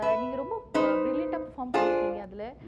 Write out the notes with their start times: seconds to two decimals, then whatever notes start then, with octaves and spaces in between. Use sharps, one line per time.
0.02 B4 E5
0.74 D#4 B4 C5
1.74 D4 F4 G#4 A4 C5